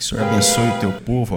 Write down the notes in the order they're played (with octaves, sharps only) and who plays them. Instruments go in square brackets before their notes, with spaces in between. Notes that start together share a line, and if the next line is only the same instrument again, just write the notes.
[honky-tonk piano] G1 A2 C3 [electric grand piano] G#4 A#4 G5 [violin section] B4 [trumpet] F5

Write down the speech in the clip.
o Senhor abençoe o teu povo,